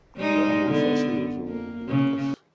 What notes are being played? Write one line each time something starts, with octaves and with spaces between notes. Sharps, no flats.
G3 G#3 D#4
D3 B3
A#3
C#3